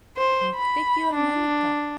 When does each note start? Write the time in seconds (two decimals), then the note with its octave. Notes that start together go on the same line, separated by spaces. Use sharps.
0.17 C5
0.56 B5
1.14 D4